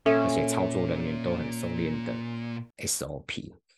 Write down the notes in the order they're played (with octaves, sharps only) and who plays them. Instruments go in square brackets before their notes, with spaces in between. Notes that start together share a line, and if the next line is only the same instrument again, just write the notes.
[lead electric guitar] A#2 [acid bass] C#4 [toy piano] A4 [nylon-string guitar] E5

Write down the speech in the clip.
而且操作人员都很熟练的 SOP。